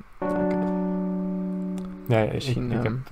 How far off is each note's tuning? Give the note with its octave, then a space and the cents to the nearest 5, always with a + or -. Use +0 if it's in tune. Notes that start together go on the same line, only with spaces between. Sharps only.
F#3 +0 D4 +0 F#4 +0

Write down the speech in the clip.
Nou, Oké. Nee, ik, misschien, ik ehm, heb...